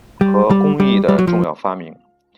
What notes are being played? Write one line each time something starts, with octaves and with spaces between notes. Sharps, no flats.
G3
G3
G3
G3
F#3
F3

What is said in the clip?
和工艺的重要发明。